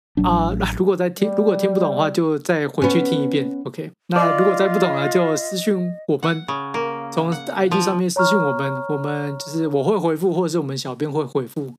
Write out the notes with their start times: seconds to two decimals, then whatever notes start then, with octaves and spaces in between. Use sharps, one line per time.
0.17 A1 F#3 D4
1.18 G3
2.82 B3 C#4
4.16 F4 D5 D#5
6.23 F#5
6.48 C#3
6.74 A#3
7.32 F#5
7.71 F3
8.16 C#5 A#5 C#6 F6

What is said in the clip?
啊，那如果再听，如果听不懂的话，就再回去听一遍。OK，那如果再不懂了，就私讯我们，从 IG 上面私讯我们，我们就是我会回复，或者是我们小编会回复。